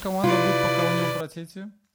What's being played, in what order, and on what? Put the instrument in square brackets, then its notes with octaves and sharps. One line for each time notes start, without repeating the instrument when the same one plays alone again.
[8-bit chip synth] C3 E4 [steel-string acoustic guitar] F4 [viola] B4 D5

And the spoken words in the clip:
команда будет пока у него брать эти